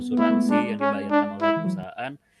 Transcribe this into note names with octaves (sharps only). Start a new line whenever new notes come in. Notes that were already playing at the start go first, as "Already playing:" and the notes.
Already playing: B3
B3
A3 E4
A3
G#3
G#3 D4
C#4
D4
E4
E3
F#3